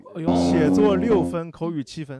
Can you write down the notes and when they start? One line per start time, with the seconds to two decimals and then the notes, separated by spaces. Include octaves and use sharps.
0.27 F2
0.67 F#2
0.88 F2
1.09 F2